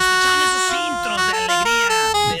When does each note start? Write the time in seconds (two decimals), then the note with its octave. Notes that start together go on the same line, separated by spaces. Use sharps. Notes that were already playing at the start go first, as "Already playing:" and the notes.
Already playing: F#4
0.68 F4
1.17 F#4
1.33 A4
1.49 F4
1.66 A#4
1.90 A4
2.14 G#4